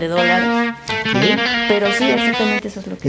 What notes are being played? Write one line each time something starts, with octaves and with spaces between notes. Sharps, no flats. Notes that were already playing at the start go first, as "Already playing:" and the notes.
A#3
A3
A3
G3
G#3
A#3
B3
A#3
A#3
A3
A#3
B3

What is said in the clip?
de dólares. Ok. Pero sí, exactamente eso es lo que...